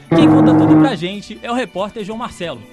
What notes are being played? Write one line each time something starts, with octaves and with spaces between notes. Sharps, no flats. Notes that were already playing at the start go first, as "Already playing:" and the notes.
E3
A2 D#3
A2
D#3